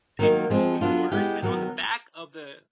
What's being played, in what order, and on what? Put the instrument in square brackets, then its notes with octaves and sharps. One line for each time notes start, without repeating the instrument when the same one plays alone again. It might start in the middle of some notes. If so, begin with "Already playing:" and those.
[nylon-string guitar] D#3 F#3 A#3 D#4
F3 G#3 C4
F#3 B3 D4 F4
G#3 B3 E4 G4
D#3 F#3 B3